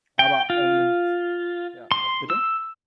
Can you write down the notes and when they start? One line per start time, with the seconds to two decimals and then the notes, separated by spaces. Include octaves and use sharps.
0.19 G5
0.50 F4
1.92 C6
2.30 E6